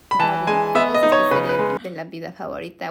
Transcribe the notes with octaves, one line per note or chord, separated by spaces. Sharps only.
B5
E3 A5
G#3 G#5
B3 E5
D#5
D#4
C#5
C#3 B4
B4
G#3